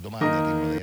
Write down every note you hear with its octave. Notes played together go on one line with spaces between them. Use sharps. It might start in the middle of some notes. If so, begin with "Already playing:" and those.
D#3 A#3 D#4 A#4 D#5